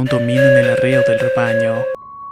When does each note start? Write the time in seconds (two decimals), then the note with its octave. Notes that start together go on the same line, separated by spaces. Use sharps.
0.07 D5
0.35 C#5
0.62 C5
0.90 C#5
1.18 C5
1.45 C#5
1.74 C5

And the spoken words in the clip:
un dominio en el arreo del rebaño,